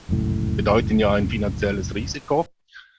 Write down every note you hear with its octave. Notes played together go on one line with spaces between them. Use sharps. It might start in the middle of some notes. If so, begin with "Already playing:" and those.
F1 C#2 F#2 A2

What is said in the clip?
bedeuten ja ein finanzielles Risiko.